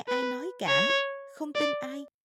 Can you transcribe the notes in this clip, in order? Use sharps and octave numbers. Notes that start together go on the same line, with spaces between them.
B4
C#5
D5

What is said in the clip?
ai nói cả không tin ai